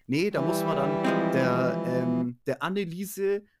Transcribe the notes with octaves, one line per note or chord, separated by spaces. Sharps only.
E3 G3 E4
F3 G#3 C4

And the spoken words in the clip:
Nee, da muss man dann der, ähm, der Anneliese